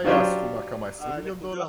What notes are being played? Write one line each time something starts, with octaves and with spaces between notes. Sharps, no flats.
F#3 D4 F4 G4 C5 C#5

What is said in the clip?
היה הסכום מהקמה? 20 מיליון הנקודה דולר?